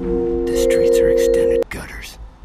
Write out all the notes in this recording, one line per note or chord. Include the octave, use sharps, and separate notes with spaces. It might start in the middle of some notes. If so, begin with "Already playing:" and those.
Already playing: F#3 C4 F4 A#4
A#4
C5
A#4
A#4